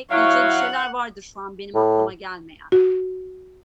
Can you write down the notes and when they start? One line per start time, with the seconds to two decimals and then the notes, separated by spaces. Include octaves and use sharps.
0.11 F#3 E4 C#5 F5
0.51 F#5
1.75 A2
2.72 F#4